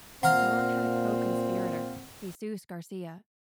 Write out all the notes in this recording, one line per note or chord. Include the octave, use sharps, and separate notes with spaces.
A#2 C4 F5 F#5 A#5 C6